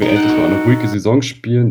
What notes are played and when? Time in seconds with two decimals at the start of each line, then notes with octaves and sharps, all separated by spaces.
0.02 D#4
0.09 G5
0.16 F#5
0.23 A4
0.29 F#4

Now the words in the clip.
wir endlich mal eine ruhige Saison spielen.